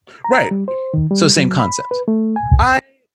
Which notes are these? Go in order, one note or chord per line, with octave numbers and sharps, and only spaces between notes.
A#5
G3
C5
D#3
G3
F#3
B5
B4
A3
G#5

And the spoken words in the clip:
Right. So same concept. I